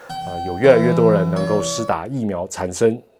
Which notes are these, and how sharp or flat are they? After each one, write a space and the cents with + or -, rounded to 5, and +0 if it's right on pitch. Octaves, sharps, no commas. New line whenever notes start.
G5 -35
E3 +30
C#5 +40